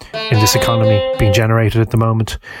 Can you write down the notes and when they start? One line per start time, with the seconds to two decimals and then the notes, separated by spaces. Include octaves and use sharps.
0.14 A3
0.34 B3
0.53 C4
0.83 C4
1.13 C4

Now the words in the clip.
in this economy being generated at the moment.